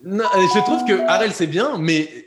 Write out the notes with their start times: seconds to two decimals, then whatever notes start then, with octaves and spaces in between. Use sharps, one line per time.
0.25 B5
0.51 F#5
0.69 B3
0.99 E5